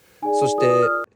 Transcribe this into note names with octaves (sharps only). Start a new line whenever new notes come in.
D#4 G#4 D5 G#5
F4 A#4 D5 D#6
D#6
F6